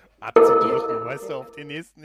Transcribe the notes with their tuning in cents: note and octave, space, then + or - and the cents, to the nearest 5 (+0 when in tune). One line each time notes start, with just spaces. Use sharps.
A#4 -30